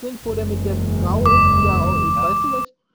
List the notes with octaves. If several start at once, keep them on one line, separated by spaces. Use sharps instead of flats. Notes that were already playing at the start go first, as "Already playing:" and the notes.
F#1 E2 G#3
D6